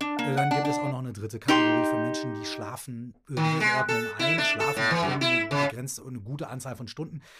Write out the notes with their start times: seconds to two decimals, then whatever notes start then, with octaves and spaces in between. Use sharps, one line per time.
0.01 D4
0.19 A#3
0.37 F#5
0.51 D4
0.65 D4
1.48 D#4 G4 C6
3.37 D#3
3.60 G#3
3.89 A4
4.19 E4
4.38 D4
4.60 A4
4.77 A2
4.91 E3
5.03 F#2
5.21 E4
5.51 C#3